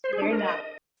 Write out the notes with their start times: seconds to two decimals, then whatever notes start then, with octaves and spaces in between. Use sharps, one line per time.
0.04 C5
0.13 G#4
0.22 D4
0.31 A#4
0.39 D#5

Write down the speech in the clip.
they're not,